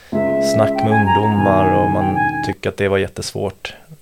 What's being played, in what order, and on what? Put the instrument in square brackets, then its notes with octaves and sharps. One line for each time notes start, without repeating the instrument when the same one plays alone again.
[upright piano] C#2 C#3 G#3 [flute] E5
[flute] G5
G#5
A#5
A#5
[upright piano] E1 E2 D#3 [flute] G#5
[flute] G5
G#5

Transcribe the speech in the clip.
snack med ungdomar och man tycker att det var jättesvårt.